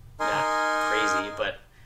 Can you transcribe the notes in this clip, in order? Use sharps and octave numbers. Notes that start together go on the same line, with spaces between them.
D#4 A#4 D#5 G#5 C6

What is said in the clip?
Not crazy, but